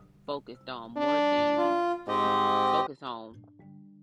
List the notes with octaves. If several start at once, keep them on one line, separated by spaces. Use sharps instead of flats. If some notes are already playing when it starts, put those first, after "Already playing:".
D4
F4
G#2 C4 G4 D#5